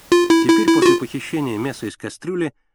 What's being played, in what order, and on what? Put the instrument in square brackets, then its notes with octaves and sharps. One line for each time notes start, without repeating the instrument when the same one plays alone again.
[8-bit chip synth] F4
E4
E4
E4
F#4
F4